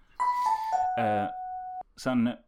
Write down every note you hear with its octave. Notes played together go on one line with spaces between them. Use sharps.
B5
A5
F#5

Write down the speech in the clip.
Eh, sen